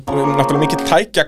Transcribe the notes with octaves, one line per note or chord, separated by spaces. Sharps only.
C#3 F3 A#5 C#6
A#3
C#3 C#6
F#4 A#4 G5
D#5 G5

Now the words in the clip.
bú- náttúrulega mikill tækja